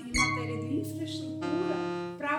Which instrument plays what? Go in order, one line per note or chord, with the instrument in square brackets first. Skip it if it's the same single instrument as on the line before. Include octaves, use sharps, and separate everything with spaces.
[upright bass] G#2 C#3 [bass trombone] D#4 [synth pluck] C#6 C7 C#7
[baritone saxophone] F3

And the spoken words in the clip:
em matéria de infraestrutura para